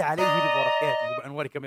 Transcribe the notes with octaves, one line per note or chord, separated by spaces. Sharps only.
D5 D#5 A#5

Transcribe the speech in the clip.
عليه ببركاته وبأنواره كما